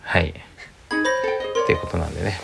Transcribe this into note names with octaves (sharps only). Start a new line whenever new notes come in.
D#4 G#4 B5 G#6
C5 C#5 B5 A#6
A4 G5
G#4 C#5 D#5
A#4 C#5 D5 C6
D#5